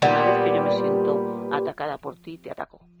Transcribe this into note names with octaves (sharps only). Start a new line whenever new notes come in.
A#2 G3 B3